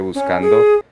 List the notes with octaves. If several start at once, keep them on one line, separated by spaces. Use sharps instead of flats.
C#4
G#4